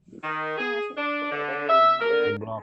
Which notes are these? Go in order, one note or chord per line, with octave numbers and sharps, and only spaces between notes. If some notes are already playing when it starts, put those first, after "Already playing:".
D#3
G#4
D4
D3
E5
A#4